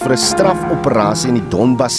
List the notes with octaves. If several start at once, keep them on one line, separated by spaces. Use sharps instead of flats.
A3 F4
C#2
F4
E3
C#2
C#2
E3
A#2 G4
A#2
A#3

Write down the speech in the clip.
vir 'n strafoperasie in die Donbas